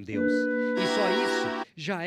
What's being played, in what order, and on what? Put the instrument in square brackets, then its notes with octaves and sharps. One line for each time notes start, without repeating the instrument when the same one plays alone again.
[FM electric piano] A#3 D4 [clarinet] B4
[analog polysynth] E4 F#4 G4 [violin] A#5 G#6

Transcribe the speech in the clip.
Deus. E só isso já